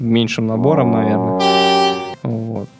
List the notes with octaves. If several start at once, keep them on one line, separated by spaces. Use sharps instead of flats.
F#2
G4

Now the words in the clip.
меньшим набором, наверное. Вот.